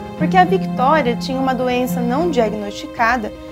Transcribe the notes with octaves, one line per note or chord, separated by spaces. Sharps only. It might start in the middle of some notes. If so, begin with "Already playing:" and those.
Already playing: G#3
F3
F3
G#3
F3
B3
F3
F3
A#3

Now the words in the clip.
porque a Victoria tinha uma doença não diagnosticada